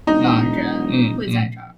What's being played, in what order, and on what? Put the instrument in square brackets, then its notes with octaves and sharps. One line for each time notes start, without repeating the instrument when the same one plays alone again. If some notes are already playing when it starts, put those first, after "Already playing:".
[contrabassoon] E1 [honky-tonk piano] D#4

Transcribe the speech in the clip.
的嗯人嗯会在这儿。